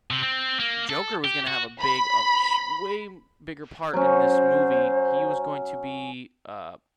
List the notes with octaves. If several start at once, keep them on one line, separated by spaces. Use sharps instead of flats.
C3
C4
A#3
A4
G4
F#4
B5
F#3 C#4 C5